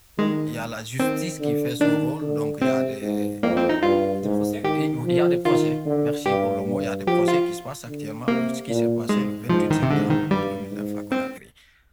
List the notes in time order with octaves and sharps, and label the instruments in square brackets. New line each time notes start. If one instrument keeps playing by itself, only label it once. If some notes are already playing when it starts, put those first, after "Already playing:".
[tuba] D#3 [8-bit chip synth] G#3
[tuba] D#3 [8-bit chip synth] C4
[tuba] D3
[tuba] D#3 [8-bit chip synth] D4
[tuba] D3
[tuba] C3 [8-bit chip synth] C4
[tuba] G#2
[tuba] F2 [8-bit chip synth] A#3
[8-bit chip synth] C4
D#4
[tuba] G2 [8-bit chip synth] F4
[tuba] G#2
[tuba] D#3 [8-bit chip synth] G4
[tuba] F3
[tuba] D#3 [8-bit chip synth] F4
[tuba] D3
[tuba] G2 [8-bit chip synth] G4
[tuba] G2
[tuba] F3 [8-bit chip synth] G4
[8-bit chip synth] F4
[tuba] D3
[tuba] C3 [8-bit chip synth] A#3
[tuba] A#2
[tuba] G#2 [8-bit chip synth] G#3
[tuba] G#2 [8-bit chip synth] F3
[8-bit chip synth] D#3
C3
[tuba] G#2 [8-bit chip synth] D3
[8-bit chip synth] D#3
[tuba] G2 [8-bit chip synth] G3
[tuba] G#2
[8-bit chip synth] C4